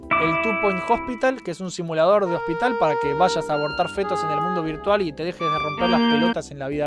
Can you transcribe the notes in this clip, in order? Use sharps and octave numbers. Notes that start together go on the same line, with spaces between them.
E4 D6
A#4
F6
G#4
D6
A#3 G6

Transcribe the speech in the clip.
el Two Point Hospital, que es un simulador de hospital para que vayas a abortar fetos en el mundo virtual y te dejes de romper las pelotas en la vida